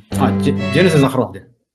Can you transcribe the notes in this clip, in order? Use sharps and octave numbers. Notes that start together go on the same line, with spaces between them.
G2 D3
F#3 C#5 E5